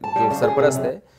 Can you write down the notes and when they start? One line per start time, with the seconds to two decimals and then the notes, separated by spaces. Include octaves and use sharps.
0.04 A5
0.16 G3
0.30 C#3
0.43 G#4
0.60 C3
0.75 F#2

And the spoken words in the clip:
جو سرپرست ہے